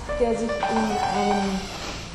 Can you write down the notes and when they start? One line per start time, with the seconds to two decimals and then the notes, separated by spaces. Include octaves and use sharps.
0.09 D5
0.49 D5
0.63 G5
0.76 G5
0.90 F#5
1.03 G5
1.15 F#5
1.31 G5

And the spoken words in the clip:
der sich in einem